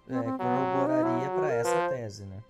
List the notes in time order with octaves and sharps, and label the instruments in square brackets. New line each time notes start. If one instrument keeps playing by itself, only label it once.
[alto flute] C4
C4
[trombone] F#3 [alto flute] B3
[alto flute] C4
C#4
D#4
[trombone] F#3 [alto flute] E4
[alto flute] F#4
A#4
[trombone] F3 [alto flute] B4
[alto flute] C5